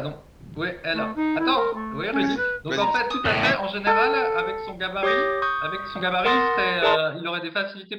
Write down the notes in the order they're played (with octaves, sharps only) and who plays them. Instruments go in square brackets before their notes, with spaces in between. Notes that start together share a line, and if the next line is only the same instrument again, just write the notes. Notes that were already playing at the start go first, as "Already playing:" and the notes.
[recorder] A3
D#4
E4
A#4
A3
C#4
B4
[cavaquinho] A#5
D#6
[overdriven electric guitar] E2 A2
[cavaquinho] C#5 E5 B5
[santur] A4
[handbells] G4 C#5 D6 D#6 G6 A#6
C#6 D#6 G6
A#4 F#5 C6 D#6 A6 A#6
G#4 A#4 D5 A5 A#5 C6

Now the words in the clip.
Donc, oui, elle. Attends, oui, Rudy. Donc en fait, tout à fait. En général, avec son gabarit, avec son gabarit, il, serait, euh, il aurait des facilités